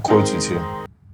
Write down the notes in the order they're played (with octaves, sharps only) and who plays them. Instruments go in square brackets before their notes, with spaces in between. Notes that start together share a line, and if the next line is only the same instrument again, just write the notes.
[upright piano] D#3 G#3 C4 D#4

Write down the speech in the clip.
court with him?